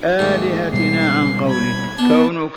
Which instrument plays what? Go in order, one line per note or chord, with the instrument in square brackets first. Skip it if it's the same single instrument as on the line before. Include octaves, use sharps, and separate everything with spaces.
[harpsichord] D#2 G#2 [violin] A3
[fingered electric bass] B2 G3 [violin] C7
[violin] B5 G#6
[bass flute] B3 [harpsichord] D4 [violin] A5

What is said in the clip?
آلهتنا عن قولك. كونك